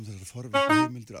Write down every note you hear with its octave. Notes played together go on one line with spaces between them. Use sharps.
C#4
D#4